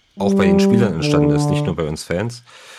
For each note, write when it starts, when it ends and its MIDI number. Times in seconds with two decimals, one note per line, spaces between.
0.19 0.88 55
1.00 1.70 50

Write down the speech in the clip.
auch bei den Spielern entstanden ist, nicht nur bei uns Fans.